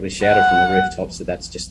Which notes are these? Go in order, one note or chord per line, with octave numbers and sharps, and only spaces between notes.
F#5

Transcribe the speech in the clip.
was shouted from the rooftops that that's just